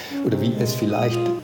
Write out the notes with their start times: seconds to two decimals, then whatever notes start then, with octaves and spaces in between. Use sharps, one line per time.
0.10 C#4
0.27 C3
0.54 G#3
0.90 D#6
1.11 F4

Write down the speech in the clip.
oder wie es vielleicht